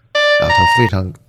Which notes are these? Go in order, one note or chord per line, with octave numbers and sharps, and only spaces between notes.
D5
A#5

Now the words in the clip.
然后他非常